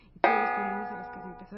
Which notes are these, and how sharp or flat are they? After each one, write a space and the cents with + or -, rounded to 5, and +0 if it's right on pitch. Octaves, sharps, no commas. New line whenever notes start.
B3 -30 G#4 +0 G5 +0